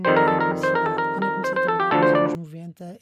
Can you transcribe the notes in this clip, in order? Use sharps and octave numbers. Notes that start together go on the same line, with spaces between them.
F2 D#3 G3 C5
A#4
A4
A#4
C5
A#4
A4
A#4
A#4
C5
C5
A4
G4
D2 D3 F3 A4
C5
D5